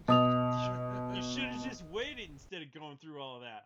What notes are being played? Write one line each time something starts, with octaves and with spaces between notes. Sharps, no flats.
B2 D#5 D#6 F7